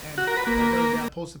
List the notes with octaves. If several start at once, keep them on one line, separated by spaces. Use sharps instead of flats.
F#4
A#4
B4
A#3